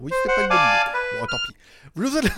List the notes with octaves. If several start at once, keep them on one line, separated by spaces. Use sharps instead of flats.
C5
C5 F#5
D5 F5 G#5 A5 D6
B4
F6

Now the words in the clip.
Oui, c'était pas une bonne idée. Bon, tant pis.